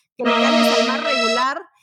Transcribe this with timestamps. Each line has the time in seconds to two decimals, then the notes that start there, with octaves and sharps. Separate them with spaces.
0.24 A#3 D#5 E5
1.04 E5 E6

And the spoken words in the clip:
que le ganes al más regular